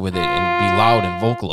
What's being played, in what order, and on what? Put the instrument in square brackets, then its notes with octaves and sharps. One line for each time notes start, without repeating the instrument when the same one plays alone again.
[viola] F4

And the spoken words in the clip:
with it and be loud and vocal